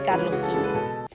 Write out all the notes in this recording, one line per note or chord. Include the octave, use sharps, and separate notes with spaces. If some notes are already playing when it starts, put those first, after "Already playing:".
Already playing: C#3 C#5
E3 G#3 B4
C#3 F#4
A4
E3 G#3 A4
B4
B2 A4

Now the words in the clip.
Carlos V.